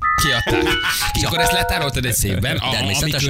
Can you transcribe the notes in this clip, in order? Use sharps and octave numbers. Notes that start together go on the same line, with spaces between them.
D#6 E6 A6 B6
G#5 A6 A#6 F#7
D#4 F4 F#4 A#4 A5
E6 F#6 C#7 F#7
G#5
B4 F5 A#5 F6 F#6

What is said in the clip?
Kiadták. És akkor ezt letároltad egy szépben, a, ami Természetesen.